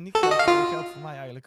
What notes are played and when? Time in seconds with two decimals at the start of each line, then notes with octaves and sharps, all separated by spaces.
0.15 A4
0.23 F#4
0.31 D#5
0.39 F5
0.48 F4